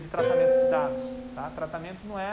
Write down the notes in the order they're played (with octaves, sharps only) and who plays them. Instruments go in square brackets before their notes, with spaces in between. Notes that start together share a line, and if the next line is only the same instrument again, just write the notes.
[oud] B3 C4